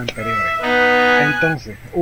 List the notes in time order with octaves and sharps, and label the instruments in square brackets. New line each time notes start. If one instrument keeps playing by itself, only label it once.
[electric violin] E5
[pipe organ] B3 D#4 [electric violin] B4
[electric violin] G#5 F#6